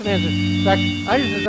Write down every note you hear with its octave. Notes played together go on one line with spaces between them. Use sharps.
G2 F#3 A#3 D4
F#2 D#3 A3 D4 G4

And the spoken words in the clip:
of answers. In fact, I just decided